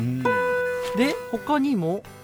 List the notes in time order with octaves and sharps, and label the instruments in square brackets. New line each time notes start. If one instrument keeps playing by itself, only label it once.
[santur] B4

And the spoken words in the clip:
うん。で、他にも、